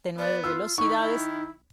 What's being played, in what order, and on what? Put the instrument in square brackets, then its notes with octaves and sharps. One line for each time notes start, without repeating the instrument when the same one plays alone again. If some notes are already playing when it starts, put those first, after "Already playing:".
[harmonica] B3 [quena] D5
[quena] F4 [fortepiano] E6
[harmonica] D#3 [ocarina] D#4 [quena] E4 [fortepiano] C#6
[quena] E4